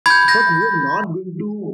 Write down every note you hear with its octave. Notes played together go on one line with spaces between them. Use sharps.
B5 G6 G#6
G6 A#6